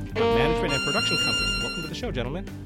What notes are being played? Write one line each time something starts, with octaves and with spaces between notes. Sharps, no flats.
A#3
F6